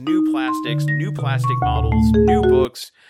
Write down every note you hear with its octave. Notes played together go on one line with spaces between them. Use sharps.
D#4
C6
D3
A#6
B2
C#6
D2
A2
A3
G#4
F#5
F#4